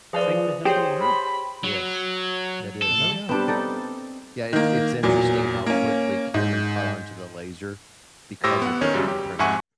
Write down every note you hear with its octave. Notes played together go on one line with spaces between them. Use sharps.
F3 G#4 B4 D5
G4 G#4 C5 C#5
B5
F#3
A4
G3 B3 C4 D4
D#4 A4 D5
D#3 A#3
E2 A#2 F#3
A#3 C#4
G#2
A2 G4 C5 E6 A#6
B3 F#5
D#3 C#4 C#5
F#2 C#3 F#3 G3
G4
F2 G#2 E5 F#5 G#5 C#6